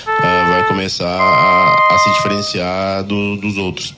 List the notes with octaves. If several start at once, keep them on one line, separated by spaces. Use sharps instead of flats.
A4
D#5 C6